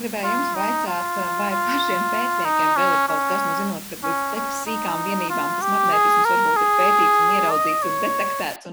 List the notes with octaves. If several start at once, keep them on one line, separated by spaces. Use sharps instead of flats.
F4
D#4
F4
F4
D#4
C#4
C#4
C#4
C#4
D#4
F4
G4
G#4
A#4
G#4
D#5
C#5